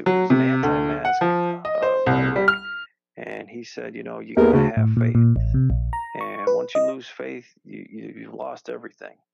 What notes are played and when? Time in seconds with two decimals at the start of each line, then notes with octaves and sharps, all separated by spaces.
0.06 F#3
0.30 C3
0.63 D2
1.05 F#5
1.21 F3
1.65 D#5
1.83 C5
2.06 C2
2.36 G3
2.48 F6
4.37 D#2 B3 G#4 A#4
4.53 D2 C#3
4.77 A2
4.97 A#2
5.15 A#2
5.36 A1
5.54 C3
5.70 A#1
5.93 A#5
6.21 C#6
6.47 B4
6.75 D#5